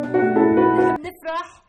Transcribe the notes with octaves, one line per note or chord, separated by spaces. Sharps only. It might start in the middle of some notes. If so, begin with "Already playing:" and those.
Already playing: B2 D4
D4 F#4
A3
E4 A4
B1
F#4 B4
F#4 B4